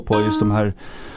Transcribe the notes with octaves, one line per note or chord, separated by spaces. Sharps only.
D#4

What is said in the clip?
på just de här